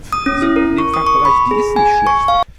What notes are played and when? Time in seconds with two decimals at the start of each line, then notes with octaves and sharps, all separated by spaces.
0.12 D#6
0.26 C#4
0.42 E4
0.56 A#4
0.78 C#6
0.94 D#6
1.07 C#6
1.25 B5
1.51 G#4
1.76 G#5
2.07 C#6
2.28 F5